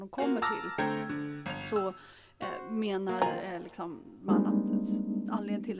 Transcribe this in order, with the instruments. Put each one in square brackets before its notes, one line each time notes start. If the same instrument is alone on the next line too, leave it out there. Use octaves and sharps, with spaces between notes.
[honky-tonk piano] A#3 F4 F#4
A5 A#5 D6 E6 F6 A#6
D3 A3 C4 G5 A#5 G#6
D3
G1 F7
E6
[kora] F#4 C5
A#3
[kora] D#3 F3 [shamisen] G#5 A#5
[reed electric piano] G3 G#3 A#3 C4 D4 D#4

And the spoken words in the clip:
de kommer till. Så eh, menar eh, liksom man att anledningen till